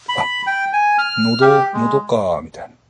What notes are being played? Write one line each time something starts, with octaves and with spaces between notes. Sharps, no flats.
B5
G5
G#5
F6
G4
G#3